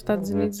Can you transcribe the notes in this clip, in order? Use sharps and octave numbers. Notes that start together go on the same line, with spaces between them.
B2
F3
E3
G2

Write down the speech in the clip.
Estados Unidos,